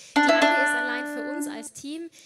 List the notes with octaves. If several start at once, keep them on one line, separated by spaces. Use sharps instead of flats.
D4
E4
D4